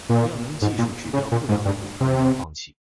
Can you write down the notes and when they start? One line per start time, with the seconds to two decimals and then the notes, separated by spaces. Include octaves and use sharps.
0.09 A#2
0.62 G#2
0.78 A#2
1.13 C#3
1.32 A#2
1.49 G#2
1.65 G2
2.00 C3